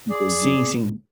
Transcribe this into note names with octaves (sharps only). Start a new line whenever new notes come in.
G#4 D5